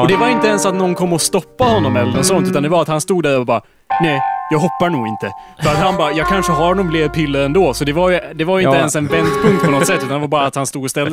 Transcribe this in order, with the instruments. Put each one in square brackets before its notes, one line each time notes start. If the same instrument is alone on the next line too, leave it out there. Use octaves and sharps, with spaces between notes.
[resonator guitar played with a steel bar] C3 D#3 G3 A#3 D4 A#4
[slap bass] G#2
F#3
[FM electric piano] F#5 G5 A5 C6
[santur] G3
[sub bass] G#1 [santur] F4
[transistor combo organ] G3 [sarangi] C#4 [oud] G#4 [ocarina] C#6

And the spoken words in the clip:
Och det var inte ens att någon kom och stoppade honom eller något sånt, utan det var att han stod där och bara “nej, jag hoppar nog inte”. För att han bara “jag kanske har någon piller ändå”. Så det var ju, det var ju inte Ja. ens en vändpunkt på något sätt, utan det var bara att han stod och ställde